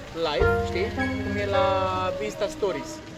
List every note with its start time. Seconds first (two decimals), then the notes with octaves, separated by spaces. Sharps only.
0.39 E2 G2 F4 A#4
0.97 C4 G#6 C#7
1.53 C#5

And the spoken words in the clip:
live, știi? Cum e la Insta Stories.